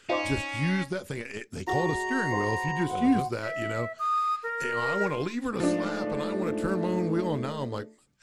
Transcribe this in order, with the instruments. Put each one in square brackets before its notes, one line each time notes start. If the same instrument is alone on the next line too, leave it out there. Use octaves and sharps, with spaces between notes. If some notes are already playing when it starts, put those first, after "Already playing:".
[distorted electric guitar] C#4 [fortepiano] D#4 [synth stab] F4 C5 D5
[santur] G#3 F#4 [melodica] A#5
[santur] C5 B5
F#5
[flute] E5
D#6
A#4
C6
[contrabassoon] G#2 [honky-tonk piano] F3 D4 [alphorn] A3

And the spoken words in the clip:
just use that thing. It, they call it a steering wheel. If you just uh-huh. use that, you know, you know, I want to lever to slap and I want to turn my own wheel. And now I'm like,